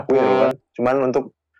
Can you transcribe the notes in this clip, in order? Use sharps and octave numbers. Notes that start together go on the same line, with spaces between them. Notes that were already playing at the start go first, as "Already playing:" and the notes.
C3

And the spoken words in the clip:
Aguero kan cuman untuk